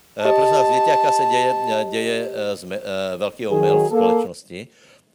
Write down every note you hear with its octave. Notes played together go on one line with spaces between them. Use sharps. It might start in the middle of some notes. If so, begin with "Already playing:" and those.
G4 D#5 A5
D#3 F#3 G#4
A#3 A4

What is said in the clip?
prosím vás, víte, jaká se děje, děje z, velký omyl v společnosti?